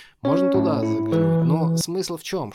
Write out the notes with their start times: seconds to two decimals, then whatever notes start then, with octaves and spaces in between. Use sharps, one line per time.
0.25 C#4 C#5
0.54 A2
0.83 E4
1.12 E3 B4
1.42 E3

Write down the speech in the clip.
Можно туда заглянуть. Но смысл в чем?